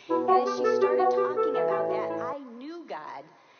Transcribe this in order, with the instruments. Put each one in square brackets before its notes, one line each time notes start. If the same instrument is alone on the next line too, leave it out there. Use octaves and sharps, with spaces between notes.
[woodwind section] B2 E4
F#4
B2
G4
B2
A4
B2 G4
F#4
B2
G4
B2
A4
E3 A4
G4
A2
F#4
E3
E4